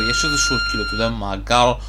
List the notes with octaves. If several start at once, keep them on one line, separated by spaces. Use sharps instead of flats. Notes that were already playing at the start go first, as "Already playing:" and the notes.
Already playing: F6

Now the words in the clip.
יש איזשהו כאילו, אתה יודע, מאגר,